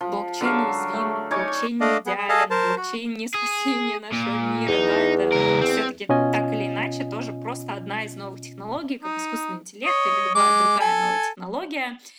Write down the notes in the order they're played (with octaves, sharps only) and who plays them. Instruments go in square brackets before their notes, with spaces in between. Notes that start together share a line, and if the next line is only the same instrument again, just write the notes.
[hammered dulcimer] F3
D3 F#3 E5 F5
A3
D#4 C#5 D5 G#5
[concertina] A3 D4 D5 D#5 F5
B3 G#4
G#4
G#4 A4 D#5 F5 G#5 A5
A#4 C5 A5
F#4
[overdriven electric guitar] G#4
A#2
[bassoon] E2 [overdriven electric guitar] D#4
[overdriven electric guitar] C#2 A#4
C4
[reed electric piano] B2 C#4 F4 D#5 G#5
[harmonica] D#4
C#5 D#5
G#3 D6
A4 G#5